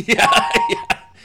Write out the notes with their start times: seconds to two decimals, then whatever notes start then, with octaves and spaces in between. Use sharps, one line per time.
0.18 G#5
0.26 C#6
0.33 G5
0.41 A#5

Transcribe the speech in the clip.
yeah, yeah.